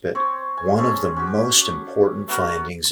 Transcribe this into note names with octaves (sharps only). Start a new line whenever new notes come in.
C4 C#5
G#5
C4 C#4 G#4 A4
C#4 F#4 G4
A3 B3 F#4 A#4